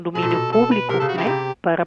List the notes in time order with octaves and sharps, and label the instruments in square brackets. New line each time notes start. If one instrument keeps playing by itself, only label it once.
[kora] B2 [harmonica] A4
[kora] A#2
B2
[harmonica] A4
B4
[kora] C3 [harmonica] A#4
[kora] C#3 [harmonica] A4
[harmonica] F#4
[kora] C#3 [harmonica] C4 E4 G4
[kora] C3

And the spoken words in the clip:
domínio público né? para